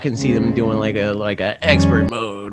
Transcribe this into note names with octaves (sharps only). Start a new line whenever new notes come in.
D#2 C#3 G#3 C4
F2 D#3 G3 C#4